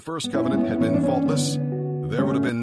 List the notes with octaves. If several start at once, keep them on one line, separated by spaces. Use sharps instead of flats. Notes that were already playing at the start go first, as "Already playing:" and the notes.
B3
C#4 E4
A3
B3
B3
E3 C#4
D4
C#4
D3 B3
F#4
A3 C#4